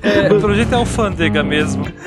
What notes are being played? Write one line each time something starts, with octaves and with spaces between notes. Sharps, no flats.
D#3
D2 A2
A#1 F#2
G#2
G2 C3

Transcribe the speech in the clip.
É, pelo jeito é alfândega mesmo.